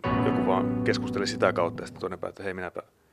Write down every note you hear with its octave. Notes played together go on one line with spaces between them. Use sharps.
A1 F#2 B2 B3 B4 C#5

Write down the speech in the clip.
joku vaan keskusteli sitä kautta ja sitten toinen päättää, että hei minäpä